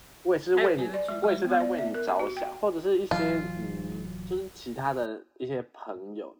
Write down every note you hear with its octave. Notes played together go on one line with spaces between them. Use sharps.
B4
G#5
D5
G#3
G#3
B3
D5
E5
A#4
G4
F#4
G5
D1 E3 F#3 F4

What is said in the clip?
我也是为你，我也是在为你着想，或者是一些嗯，就是其他的一些朋友。